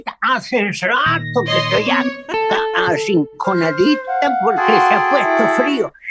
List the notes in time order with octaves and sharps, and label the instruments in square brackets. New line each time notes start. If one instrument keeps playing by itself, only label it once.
[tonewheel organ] A#2 D#3 A#6
[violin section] C#5 D#5 C6
[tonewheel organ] B3 C4 D6 [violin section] C#5
[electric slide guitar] A4
[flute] C5 [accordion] F6
[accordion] F5 F#5
[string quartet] F#4 C6 [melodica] G#4 A4 [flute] G5
[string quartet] E4 F#4 [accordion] E5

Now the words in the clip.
hace rato que estoy acá arrinconadita porque se ha puesto frío.